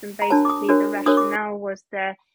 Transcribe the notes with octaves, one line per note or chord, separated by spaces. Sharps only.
A#5
D4 F#4 A#4 C#5 A5
D6
D#6
D4 F#4 A#4 C#5
D4 F#4 A#4 C#5 D#6
D6